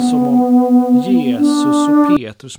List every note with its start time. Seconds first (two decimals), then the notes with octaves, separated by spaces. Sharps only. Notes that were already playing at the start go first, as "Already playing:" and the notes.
Already playing: B3
1.38 D4